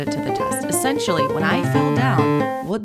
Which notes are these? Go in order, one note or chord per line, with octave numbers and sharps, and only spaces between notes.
D4
D4
G4
C5
C4
D4
F4
A#4
A#4
C5
C5
A#4
G3
F3
C3
D3
C3
D3
C4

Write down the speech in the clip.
it to the test. Essentially, when I fell down, would